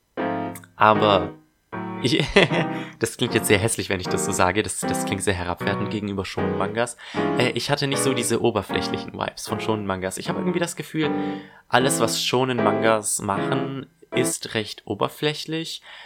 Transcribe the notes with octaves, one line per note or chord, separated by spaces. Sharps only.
G#2 F3 A3 C4 F4
D#3 G#3 B3 D#4 F#4
A2 F#3 A3
C3 E3 G3 B3 D#4
F#2 C#3 F3 A#3
D#3 F#3 A#3 D#4 G4
E3 G3 C4 E4
B2 F#3 B3
F#2 D#3 G#3 B3
G2 E3 G#3 C#4 F4
B2 G#3 B3 D4
A#2 G3 A#3 C#4
A2 F3 G#3
G2 D3 F#3
F#2 D3 G3 B3
E3 A3 C4
D#3 G#3 C4 E4 G4
C#3 E3 G#3 C#4 F4
E3 A3 C4 E4